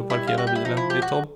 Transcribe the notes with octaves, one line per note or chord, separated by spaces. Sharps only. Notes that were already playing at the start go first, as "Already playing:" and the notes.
Already playing: G3
E4
F4
F#4
G4
E4
F3 D#4
E4
G4
F#4